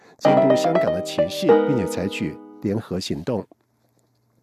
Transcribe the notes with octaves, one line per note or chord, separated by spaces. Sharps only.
D#3 G3 C4 D#5
E5
D#5
F5
E5
D#5
D5
G#3 B3 D#4 A#4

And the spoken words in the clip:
监督香港的情势，并且采取联合行动。